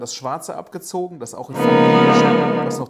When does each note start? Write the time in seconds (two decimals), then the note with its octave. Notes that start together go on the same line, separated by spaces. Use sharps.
1.54 C#3 F3 G#3 A#3 B3 D#4